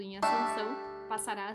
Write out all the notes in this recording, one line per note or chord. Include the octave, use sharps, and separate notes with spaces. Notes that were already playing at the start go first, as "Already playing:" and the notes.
G3 A3 D4 E5